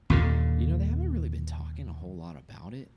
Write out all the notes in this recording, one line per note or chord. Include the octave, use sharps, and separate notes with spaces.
D#2 A#2 D3